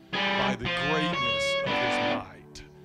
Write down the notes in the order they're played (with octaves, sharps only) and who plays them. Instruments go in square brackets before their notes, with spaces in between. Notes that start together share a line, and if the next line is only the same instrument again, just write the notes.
[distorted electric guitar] G3 G#4
F3
C#5
B3 D4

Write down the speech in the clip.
by the greatness of his might,